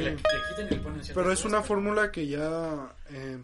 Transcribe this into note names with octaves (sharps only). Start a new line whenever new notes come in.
D#5 G#6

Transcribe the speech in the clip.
que le, le quitan y le ponen pero es cosas, una fórmula que ya en